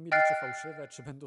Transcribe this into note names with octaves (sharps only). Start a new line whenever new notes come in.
D#5 G5 F6 F#6 A6 C7